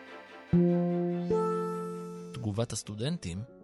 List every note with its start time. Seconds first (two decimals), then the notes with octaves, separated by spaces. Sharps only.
0.53 F3
1.30 A4